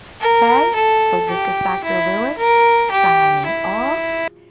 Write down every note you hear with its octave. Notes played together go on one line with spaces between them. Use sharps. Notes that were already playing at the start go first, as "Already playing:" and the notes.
A#4
A4
G4
E4
A#4
G4
E4